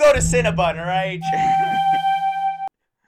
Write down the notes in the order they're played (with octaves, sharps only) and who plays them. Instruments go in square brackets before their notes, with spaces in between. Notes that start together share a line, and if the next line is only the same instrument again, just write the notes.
[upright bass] D#3 E3
[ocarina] G5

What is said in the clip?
go to Cinnabon, right?